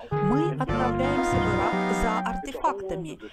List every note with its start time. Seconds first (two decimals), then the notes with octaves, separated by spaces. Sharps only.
0.12 D3 D#3 G#4
0.69 G1 A#3 F4 A4 D5
1.02 B3 D#4 F5
1.32 A#1 F#2 B2
1.72 F#3 G4
2.17 G5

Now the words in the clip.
Мы отправляемся в Ирак за артефактами.